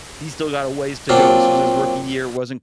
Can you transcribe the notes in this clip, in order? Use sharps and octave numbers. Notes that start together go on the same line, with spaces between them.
F#3 A#3 C4 D4 F4